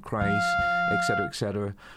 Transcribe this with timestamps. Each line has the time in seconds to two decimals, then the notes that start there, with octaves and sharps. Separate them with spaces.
0.21 F3 F5
0.58 F3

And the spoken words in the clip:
Christ, etc., etc.,